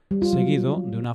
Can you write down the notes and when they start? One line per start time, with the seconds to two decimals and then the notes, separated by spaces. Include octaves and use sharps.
0.11 G3
0.22 F4
0.33 F#3